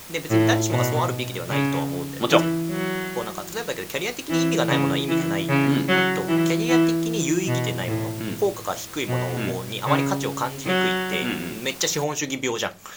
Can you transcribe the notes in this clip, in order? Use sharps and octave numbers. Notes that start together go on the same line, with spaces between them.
A2
B2
C#3
E3
F#3
E3
C#3
E3
C#3
F#3
E3
E3
B2
A2
B2
C#3
F#3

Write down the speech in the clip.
で別に誰しもがそうあるべきではないとは思うんだよもちろん。こうなんか例えばだけどキャリア的に意味がないもの。は意味がないうん。とキャリア的に有意義でないもの、うん。効果が低いものをにあまり価値を感じにくいって、めっちゃ資本主義病じゃん。